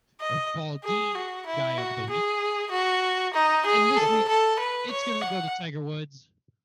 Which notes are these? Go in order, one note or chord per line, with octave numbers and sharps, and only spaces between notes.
D#5
G#4
F#4
E4
F#4
G#4
F#4
D#4
G#4
A4
A4
B4
C#5
F#5